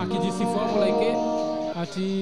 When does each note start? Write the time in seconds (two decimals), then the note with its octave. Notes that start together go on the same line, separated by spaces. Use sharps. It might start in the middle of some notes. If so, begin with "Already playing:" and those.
Already playing: F#3 D4 F#4
0.11 A#3
0.40 A#3
0.61 A#3
0.69 G#3 D#4 A#4 D#5 F#5
0.89 A#3
1.09 A#3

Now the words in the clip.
akijisifu hapo like eh, ati